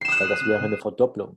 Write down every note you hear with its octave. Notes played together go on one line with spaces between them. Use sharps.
D#6 F#6 C7 E7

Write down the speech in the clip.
weil das wäre mhm. eine Verdopplung.